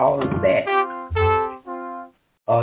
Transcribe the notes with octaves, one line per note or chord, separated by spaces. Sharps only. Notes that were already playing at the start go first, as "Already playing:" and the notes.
A3 D4 F4
C4 F4 G4
C4 G4 A4
C4 F4